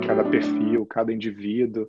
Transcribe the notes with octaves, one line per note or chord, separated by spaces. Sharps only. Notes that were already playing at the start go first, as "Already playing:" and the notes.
Already playing: A2 F#3 B3
G4
D4
D4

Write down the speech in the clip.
cada perfil, cada indivíduo.